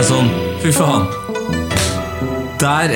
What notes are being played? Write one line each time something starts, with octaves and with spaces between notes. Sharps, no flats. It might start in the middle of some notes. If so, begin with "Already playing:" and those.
E4
F2
C#4
D6
A3
E2
F#2
D#6
C3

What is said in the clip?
er jeg sånn Fy faen. Der